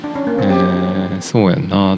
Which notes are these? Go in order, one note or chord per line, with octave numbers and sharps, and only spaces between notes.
D4
C#4
A#3
C4
G4